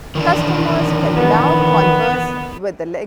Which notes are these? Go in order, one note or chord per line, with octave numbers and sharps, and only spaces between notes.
D#3 E3 D4
B3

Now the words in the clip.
customers can now converse with the